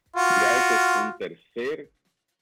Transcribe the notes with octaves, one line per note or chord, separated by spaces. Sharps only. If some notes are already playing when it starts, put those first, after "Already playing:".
F4 F#4